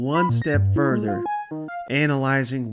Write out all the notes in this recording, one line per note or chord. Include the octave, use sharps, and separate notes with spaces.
B5
A#2
A#6
G2
E4
G#3
F4
G#5
D#3
F5